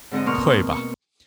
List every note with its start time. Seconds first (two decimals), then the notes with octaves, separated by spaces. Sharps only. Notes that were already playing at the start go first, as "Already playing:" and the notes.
0.11 G#2 D3 C4 A4 D#5
0.26 B2 A#3 C6 C#6 F6
0.72 C#6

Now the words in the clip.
退吧。”